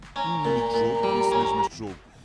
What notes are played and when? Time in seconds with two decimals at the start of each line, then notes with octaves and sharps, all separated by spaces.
0.16 C#4 A#5
0.45 A#2
0.74 A#2
1.03 G3
1.32 C#4